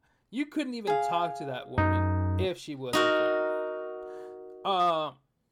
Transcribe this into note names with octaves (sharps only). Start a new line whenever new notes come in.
G#4 F5
F#2 D#4
D#4 F#4 A#4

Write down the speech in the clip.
You couldn't even talk to that woman if she was in front of you. Um,